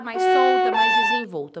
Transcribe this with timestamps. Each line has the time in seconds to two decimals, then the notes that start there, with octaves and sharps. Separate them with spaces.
0.18 F#4
0.76 A5